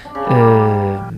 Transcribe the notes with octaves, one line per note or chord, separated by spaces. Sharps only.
D4
C#3
G3
A#3